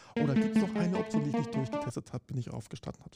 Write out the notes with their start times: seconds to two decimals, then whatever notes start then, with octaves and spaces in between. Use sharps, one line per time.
0.16 A#3
0.36 A3
0.56 A3
0.76 G#3
0.95 A3
1.14 A3
1.34 A#3
1.54 A3
1.73 D4